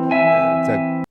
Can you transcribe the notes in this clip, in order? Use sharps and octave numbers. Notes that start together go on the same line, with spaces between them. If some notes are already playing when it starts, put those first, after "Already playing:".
Already playing: E3 C4
E5 G#5